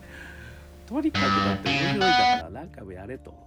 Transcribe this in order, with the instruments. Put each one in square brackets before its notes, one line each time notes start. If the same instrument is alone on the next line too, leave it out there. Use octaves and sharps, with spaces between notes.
[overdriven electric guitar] G2
C#3
B3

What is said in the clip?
とにかくだって面白いんだから何回もやれと、